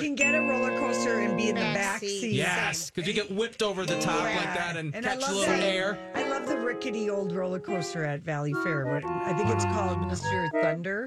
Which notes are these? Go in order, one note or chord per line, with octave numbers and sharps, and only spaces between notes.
A#2 A#3 C5 C#5 E7
D#3 C5
F#3 E4 E5
G3 C#4 E4 A4 C#5
E4 G#4 C5
F4 G4
E4 F#4 F6
D4 B4 D#5
F4 F#4 A5
B4 A#5 G#6
D#4 A#4 E5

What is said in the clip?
I can get a roller coaster and be in the Back back seat. seat. Yes, because you get whipped over the top like that and, I catch a little that. air. I love the rickety old roller coaster at Valleyfair. What I think I it's don't know the called name of that Mr. Thunder.